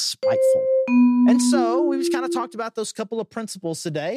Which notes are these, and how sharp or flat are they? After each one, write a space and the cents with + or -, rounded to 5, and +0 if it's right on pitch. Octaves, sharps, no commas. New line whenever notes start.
C5 +5
B3 -10
F4 -35